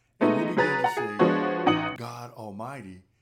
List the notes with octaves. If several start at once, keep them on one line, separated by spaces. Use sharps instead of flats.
G#3 A3 B3 D#4
F#3 G#4 B4 A#5 A6
F#5 A#5
G#4
F3 G#3 B3 D4 F#4 C#5
A1 D#4 F#5 D#6 C#7 F#7